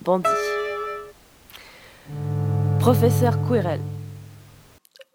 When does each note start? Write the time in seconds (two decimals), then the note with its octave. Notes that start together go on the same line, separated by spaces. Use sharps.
0.25 G#4 D5 E5
2.09 G#2 D3